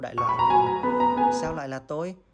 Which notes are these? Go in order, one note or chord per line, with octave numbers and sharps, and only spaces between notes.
C#6
B5
A#5
F#3 G#5
A#5
B3 B5
A#5
B3 G#5